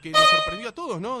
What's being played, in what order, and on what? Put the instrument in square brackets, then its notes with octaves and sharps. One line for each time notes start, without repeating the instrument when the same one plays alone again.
[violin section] D#5